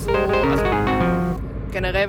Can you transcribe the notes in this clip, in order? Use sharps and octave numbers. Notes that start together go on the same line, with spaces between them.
A#4
G#3 C5
G#3 C5
C#3 A#4
G#3
F#4
G#2 G#4
C4 F#4
F3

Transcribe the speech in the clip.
so, also generell,